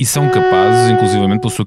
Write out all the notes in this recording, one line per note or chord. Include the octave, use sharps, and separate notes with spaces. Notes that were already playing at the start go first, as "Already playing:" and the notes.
F#4